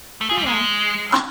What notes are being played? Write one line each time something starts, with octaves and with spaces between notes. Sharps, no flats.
A3
G#4
G3
G#3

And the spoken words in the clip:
对呀。啊，